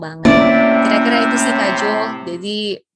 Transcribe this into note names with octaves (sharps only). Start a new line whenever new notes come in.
A2 C3 A#3 C#4 E4 D5